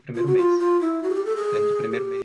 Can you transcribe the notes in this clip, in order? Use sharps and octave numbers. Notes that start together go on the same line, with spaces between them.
F4
F#4
F4
F4
E4
F#4
G#4
G4
A4
G#4
G4